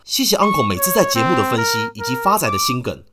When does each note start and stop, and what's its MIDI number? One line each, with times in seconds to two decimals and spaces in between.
0.42 0.71 85
0.78 1.15 73
1.16 1.53 60
1.58 1.87 70
2.00 2.34 70
2.46 2.74 86